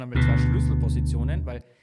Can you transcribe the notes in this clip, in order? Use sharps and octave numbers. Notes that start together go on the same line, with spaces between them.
D2 B2